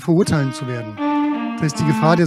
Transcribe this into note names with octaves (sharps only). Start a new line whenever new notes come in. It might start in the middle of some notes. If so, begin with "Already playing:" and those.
D#4
D4
A#3
A3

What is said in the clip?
verurteilen zu werden. Da ist die Gefahr der